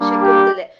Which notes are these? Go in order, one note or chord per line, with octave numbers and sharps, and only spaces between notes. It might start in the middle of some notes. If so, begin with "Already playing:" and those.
Already playing: G3 A#3 D4
G4